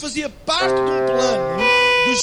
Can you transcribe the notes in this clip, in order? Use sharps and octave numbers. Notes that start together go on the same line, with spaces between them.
C3
B4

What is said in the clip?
fazia parte de um plano dos